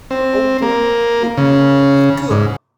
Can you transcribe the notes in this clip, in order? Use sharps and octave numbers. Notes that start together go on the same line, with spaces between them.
C4
A#3
C#3
G#2